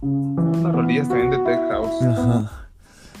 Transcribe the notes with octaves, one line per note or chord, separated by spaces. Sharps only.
C#3
E3
B3
F#4
E4
E4
B3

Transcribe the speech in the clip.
Unas rolillas también de Tech House. Ajá.